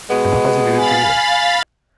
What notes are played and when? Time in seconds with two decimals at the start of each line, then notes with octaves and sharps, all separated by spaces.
0.10 B2 G#3 B3
0.76 F5 G#5 B5 A6